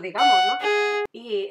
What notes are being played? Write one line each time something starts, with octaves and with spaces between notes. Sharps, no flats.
F#5
G#4